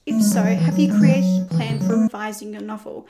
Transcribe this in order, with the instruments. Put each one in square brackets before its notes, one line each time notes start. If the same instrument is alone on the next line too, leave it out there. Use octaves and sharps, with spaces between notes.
[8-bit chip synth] A3
G#3
F#3
F#3
E3
F#3
G#3
E3
F#3
E3
D3
C#3
F#3
A3